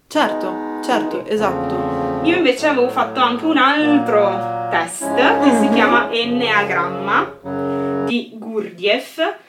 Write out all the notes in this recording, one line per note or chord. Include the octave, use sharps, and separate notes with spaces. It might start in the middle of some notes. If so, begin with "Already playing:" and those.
B2 G#3 B3 D#4
E2 C#3 F3 A3 C4
A2 F#3 A3
A#2 F#3 A#3
G#2 F3 G#3 C#4 E4
F#2 C#3 F3
F#2 C#3 F#3